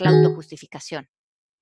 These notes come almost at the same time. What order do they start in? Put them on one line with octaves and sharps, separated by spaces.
D#3 F#4 G#4